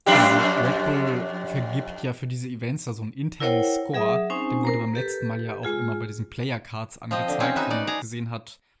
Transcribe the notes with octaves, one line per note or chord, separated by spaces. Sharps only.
F2 D4 G4
E4 A#4 C5 C#5 F#5 G5
F#3 G#4 E5 D#6
C4 C#4 D#4 C5 G#5
A#4 C5 A#5
G4 A4 B4
G#3 F4 G#4
F3 C4 D#5
D3
C4 C#4 D#4
D#4 F#4 B4 E5
D#4 D5
G#4 A5 A#5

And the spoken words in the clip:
Genau, Red Bull vergibt ja für diese Events da so einen internen Score. Der wurde beim letzten Mal ja auch immer bei diesen Player Cards angezeigt, wo man gesehen hat,